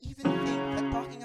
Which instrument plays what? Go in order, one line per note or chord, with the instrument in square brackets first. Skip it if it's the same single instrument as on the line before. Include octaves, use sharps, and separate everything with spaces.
[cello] C#3 [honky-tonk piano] E3 F#3 C#4